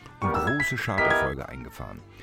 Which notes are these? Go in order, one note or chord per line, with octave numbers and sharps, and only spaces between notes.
G3 B3 G4 A#4 C#6
E6
G#6
B6
B3 E4 G4 A#4 D#5 B6
G#6